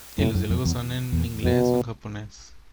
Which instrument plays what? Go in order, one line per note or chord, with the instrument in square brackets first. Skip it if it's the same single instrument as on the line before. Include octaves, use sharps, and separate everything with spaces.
[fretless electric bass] F#2 [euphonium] A2
[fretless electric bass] F#2
F2
E2
E2
[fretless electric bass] F2 [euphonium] B2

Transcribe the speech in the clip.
¿Y los diálogos son en inglés o en japonés?